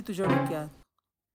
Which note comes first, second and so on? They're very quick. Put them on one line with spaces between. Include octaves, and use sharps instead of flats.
E3 C#3 C4 C#4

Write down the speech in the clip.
तुझ्या डोक्यात?